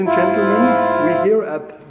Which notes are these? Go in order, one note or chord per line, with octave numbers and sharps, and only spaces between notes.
G#2 E4 F4